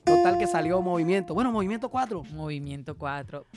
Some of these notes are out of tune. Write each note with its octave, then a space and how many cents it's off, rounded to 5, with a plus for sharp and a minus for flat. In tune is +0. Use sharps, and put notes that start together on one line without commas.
F4 +0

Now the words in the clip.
Total que salió movimiento. Bueno, movimiento 4. Movimiento 4.